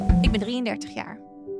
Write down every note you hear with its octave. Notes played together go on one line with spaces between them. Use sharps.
F3
G3